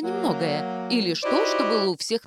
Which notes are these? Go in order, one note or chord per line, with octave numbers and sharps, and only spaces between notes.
F#3 A#3
D#4 E4 F#4 G4 C5 D5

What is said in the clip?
немногое, и лишь то, что было у всех